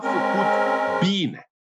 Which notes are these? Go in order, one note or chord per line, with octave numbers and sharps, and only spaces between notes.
G#3 C4 C#4 A#4